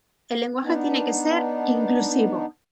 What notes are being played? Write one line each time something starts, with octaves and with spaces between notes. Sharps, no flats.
B3 D4 D#4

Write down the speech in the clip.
el lenguaje tiene que ser inclusivo,